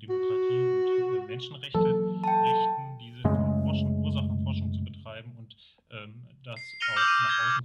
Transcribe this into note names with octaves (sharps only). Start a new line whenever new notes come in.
F#4
E3 F#3 A#3 A4
G5 A5
F#2 C#3 G#3 A3
C7
F6 A#6 C#7 D#7 F7 G7
D6 E6 F6 G6 F#7
D#7
G6 G#6 A#6 G7
G#6